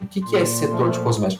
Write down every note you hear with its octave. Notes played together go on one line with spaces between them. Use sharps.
A#2 C6
F3 A3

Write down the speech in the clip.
O que, que é esse setor de cosmético?